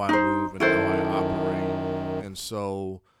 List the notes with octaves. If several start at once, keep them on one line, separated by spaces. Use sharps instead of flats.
D#4 C5
F#2 D#3 E4 A4 C5